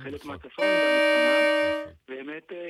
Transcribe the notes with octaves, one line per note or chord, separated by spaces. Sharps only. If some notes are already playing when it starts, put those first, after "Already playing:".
D#4 D5